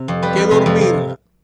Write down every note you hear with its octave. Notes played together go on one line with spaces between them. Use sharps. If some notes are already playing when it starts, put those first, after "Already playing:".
Already playing: C3
F2
G3 G4 B4
F2
C3
F2
F2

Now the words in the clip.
que dormirla